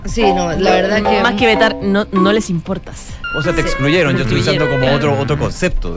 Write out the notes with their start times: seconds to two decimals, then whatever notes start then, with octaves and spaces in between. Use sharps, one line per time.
0.21 C#4 C5 F5 G5
0.65 E4 A4 B4 D5 E5 F5
1.05 G#4 B4 C#5 E5 G5 A5
1.41 G5
1.54 C#4 B4 E5
2.16 D#4 F4 C#6
3.24 F6
3.44 E4
3.69 C#5
4.07 F3
4.24 A2
4.57 B4
4.87 A#3
5.05 A2
5.30 D2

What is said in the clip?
Sí, no, la verdad que... Más que vetar, no, no les importas. O sea, te Sí, excluyeron. te Yo estoy usando como claro. otro, otro concepto.